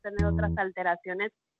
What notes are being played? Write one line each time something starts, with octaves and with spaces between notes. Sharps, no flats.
E2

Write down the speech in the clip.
tener otras alteraciones